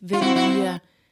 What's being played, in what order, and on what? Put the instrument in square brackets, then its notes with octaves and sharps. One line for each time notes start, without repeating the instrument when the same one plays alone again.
[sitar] F4
[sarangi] C4 [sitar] E4 F#4
[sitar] E4 F#4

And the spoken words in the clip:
wenn wir